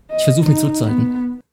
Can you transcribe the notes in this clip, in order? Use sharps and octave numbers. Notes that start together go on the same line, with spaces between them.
D#5
D#4
B3